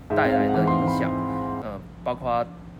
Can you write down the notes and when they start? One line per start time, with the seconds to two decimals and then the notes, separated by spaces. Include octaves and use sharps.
0.10 G#2 E5
0.25 C4 F5
0.40 G#3
0.48 F#5
0.54 E3
0.67 G#2 C6
0.82 C4
0.88 B5